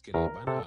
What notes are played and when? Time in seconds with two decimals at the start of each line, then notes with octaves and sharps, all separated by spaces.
0.14 E2 A#4
0.47 C3 A4